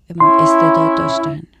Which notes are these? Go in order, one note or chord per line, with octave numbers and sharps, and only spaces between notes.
C#4 E4 C6